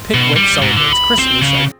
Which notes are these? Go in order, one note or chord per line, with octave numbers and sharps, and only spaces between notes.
B2
G3
G#2
D3
B5
C4
C#3